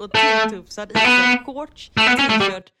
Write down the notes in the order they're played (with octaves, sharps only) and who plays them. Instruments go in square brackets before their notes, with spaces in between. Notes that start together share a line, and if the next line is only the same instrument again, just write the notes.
[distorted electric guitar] A3
A3
B3
A3
B3
C#4
A3
G3